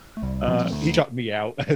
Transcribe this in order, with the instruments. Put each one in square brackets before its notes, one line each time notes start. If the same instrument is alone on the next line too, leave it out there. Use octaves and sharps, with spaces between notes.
[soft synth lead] A3
[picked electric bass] C2 [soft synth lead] G3
[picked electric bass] A#2 F3 C4
[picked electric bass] D2 [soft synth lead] A3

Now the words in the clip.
Uh, he, Shut me out.